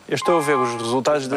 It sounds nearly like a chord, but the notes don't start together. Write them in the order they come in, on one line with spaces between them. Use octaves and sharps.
C6 G#5 D6